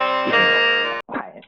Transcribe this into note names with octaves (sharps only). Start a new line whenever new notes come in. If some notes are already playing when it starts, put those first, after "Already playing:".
Already playing: C3 G3 C4
G#2 D#3 A#3
A#2